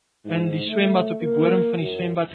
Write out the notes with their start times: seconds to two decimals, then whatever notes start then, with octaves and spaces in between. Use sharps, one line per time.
0.25 G#2
0.66 A3
1.21 A#3
1.78 F#2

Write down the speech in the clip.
in die swembad op die bodem van die swembad